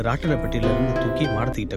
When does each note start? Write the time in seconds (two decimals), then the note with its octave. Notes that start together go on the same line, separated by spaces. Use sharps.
0.24 E3 A#4
0.63 C3 B3 F4
0.96 E4
1.24 G5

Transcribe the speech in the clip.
ராட்டினப்பட்டியில இருந்து தூக்கி மாடத்துக்கிட்ட